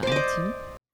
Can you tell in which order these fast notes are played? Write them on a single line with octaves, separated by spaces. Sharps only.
C5 D6 D#5 D5